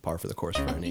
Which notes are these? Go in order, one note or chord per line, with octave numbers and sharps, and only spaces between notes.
C#2 C#3 D#5